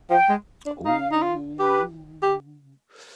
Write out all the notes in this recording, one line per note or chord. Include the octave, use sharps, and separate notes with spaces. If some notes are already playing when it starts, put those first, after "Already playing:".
F3 G5
G#3
D4
D#4 F5
D#4
F4
G4 B4
G4